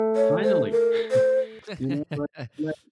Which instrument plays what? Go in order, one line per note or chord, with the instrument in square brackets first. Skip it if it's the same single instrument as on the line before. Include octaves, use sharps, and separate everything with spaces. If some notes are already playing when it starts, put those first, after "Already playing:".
Already playing: [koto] A3
[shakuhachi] C#5
C5
A#4
C5